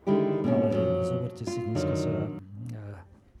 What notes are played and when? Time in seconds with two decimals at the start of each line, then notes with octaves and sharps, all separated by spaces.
0.07 D3 D#3 G#3 E4 G4
0.44 B2 A#3 B3 C#4
0.70 F#2 A#2 D#3 F3 F#3
1.47 F4
1.75 F#2 D3 D#3 F#3